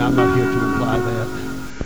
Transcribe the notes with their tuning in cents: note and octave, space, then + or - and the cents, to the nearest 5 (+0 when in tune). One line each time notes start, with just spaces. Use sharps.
F#4 +25
F#4 -25